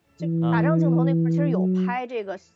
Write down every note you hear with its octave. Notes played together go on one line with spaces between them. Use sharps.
E3
F#3